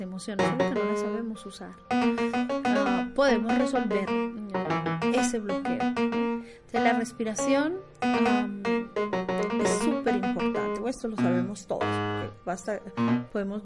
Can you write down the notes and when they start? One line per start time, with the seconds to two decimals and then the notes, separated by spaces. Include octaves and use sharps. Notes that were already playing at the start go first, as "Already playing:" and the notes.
0.39 F#3
0.43 E3
0.60 F#3
0.76 G#3
1.91 B3
2.01 A#3
2.18 A#3
2.33 B3
2.49 C#4
2.65 B3
2.75 C#4
2.86 B3
3.28 A#3
3.49 B3
3.59 C#4
3.75 B3
3.91 G#3
4.07 A#3
4.54 F#3
4.65 D#3
4.70 E3
4.86 E3
5.02 A#3
5.17 B3
5.49 C#4
5.65 B3
5.80 B3
5.96 A#3
6.12 A#3
6.76 B3
7.38 C#4
8.02 B3
8.14 A#3
8.26 B3
8.65 A#3
8.96 G#3
9.13 F#3
9.29 F#3
9.39 G#3
9.50 A#3
9.59 G#3
9.65 F#3
9.70 G#3
9.80 A#3
9.91 C#4
10.07 B3
10.23 B3
10.39 A#3
10.55 G#3
11.18 B2
11.81 G#2
12.97 A#2
13.08 B2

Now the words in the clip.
emociones, solo que no las sabemos usar. ah, podemos resolver ah, ese bloqueo. Entonces la respiración es súper importante, esto lo sabemos todos, porque basta, podemos